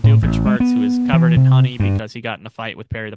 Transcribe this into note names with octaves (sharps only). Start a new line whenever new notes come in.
A2
A1
G#3
B3
E3
C3
G2